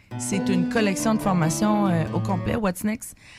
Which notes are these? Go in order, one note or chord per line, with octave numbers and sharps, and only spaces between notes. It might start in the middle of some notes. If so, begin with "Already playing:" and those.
B2
B3
B3
D4
D2
D2
E4
D2
A2
A2
F#3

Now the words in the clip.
c'est une collection de formation euh, au complet, What's Next?